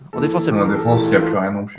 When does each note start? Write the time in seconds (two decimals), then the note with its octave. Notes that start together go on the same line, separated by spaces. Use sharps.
0.13 E3 A#3 E4 A4
0.51 G4
0.64 A#4
0.69 A4
0.87 E3 A3 E4 G4 A4
1.06 F4
1.20 F4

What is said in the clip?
En défense, il n'y a, a, plus rien non plus.